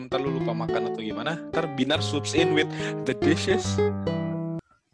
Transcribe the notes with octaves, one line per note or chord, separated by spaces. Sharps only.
F#4
E3
F4
A3 F#4
D4
C#4 G4
G#2
D#3 F#4
G#3
G2 F4
F#4
G2
G#4
E3 B4